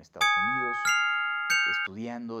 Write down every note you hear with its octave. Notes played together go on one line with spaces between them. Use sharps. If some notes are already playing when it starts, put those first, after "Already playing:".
G#5 D#6 G#6 C#7
F6 C7 F7
G6 C#7 F7